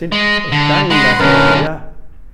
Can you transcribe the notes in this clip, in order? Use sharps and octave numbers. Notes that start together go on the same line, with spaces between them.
G#3
D3
G#3 F#5 B5 C6
F#2 D3 C#4 A#4 B4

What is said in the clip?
decir, está en la realidad